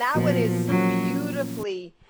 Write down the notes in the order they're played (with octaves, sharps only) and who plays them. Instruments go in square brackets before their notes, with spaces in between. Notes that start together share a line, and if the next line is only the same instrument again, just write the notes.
[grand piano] A#2 F#3 B3 [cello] F3
[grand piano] F3 A#3 C#4 [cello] F#3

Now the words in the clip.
that one is beautifully